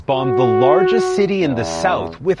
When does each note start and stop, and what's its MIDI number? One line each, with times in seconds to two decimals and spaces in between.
0.13 1.30 66
1.42 2.11 40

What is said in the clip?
bombed the largest city in the south with